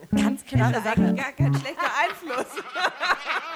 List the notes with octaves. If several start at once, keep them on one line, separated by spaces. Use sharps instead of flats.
G#3 C#4
B2
F#3 A3 D4
C#3